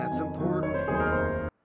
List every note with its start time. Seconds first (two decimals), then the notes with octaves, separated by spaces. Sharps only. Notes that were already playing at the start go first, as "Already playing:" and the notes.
Already playing: D#3 F#3 G#5
0.11 F2
0.38 D#3 F#3
0.63 F1 C#5
0.74 C5
0.88 D#2 D#3 F#3 G#4
0.95 C5
1.00 A#4
1.12 F1 C5